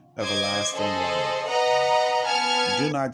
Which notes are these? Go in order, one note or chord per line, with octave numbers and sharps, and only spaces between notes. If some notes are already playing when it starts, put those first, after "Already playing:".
C5 D#5 D6 G#6
G#4 A4 C5 D#5
B4 D#5 F#5 A#5
B3 G#5 A5 F6 G#6 C#7